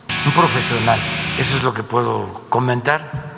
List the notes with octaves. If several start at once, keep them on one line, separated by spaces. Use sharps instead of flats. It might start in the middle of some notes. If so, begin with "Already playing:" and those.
D#2 F#3